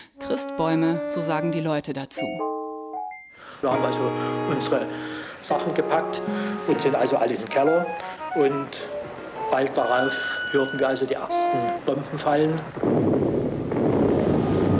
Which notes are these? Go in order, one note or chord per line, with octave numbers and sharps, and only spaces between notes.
C#4
D4
D#4 C5 E5 F#5 C#7 F7
D#4 A4 D#5 G5 C6
F#5 G#5
C7
B2 D#4 G#4 A#4
F#3 F4 G#4 D#5
G#3 C#5
A2 D#3 A4 F#5 A#5
D#4
F5
G#5
F#3
D#4
F#5
E4
G#3 C#4 D4 D5
A#2 D#3 A#3
F3 A#3 C5
D#3 E3 A3 A4
F#6
F4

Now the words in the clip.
Christbäume, so sagen die Leute dazu. Wir haben also unsere Sachen gepackt und sind also alle im Keller. Und bald darauf hörten wir also die ersten Bomben fallen.